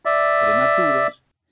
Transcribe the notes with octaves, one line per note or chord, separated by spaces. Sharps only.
D5 E5